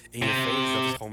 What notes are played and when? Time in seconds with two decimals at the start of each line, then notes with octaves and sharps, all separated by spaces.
0.22 C3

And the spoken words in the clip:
in je face. Dat is gewoon